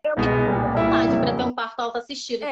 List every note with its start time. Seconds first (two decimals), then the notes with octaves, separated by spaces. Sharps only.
0.17 C2 B2 G#3 B3
0.46 C2 A#2 G3
0.77 C2 A#2 G3 E4 E5
1.07 F2 C#3 F#3 A#3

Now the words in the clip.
eu me sinto à vontade para ter um parto autoassistido é...